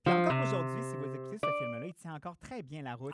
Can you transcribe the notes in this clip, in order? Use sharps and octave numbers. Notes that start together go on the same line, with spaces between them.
F3
C3
D5